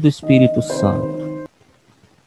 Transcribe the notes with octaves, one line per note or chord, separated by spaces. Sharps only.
D#3 D#5
D#3
C3 C5
D#3
D#3